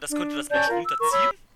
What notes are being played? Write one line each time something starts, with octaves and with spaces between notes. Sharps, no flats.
D4
C#4 D5 A5 G6
F4 A#4
E6
A#4 C#6
C#5 B5 E6